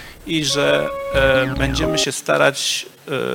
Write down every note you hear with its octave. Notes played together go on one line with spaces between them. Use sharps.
C#5
A1
C3 C#4
A#1
G4 D#5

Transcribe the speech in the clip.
i że e, będziemy się starać e,